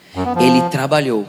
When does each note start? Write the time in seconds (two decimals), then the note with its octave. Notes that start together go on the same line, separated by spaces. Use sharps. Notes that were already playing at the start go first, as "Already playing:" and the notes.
0.15 F#2
0.25 B3
0.35 F3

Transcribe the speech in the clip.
ele trabalhou